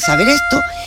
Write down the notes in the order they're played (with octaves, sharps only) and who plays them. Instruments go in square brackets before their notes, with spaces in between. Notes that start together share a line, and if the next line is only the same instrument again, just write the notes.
[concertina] F5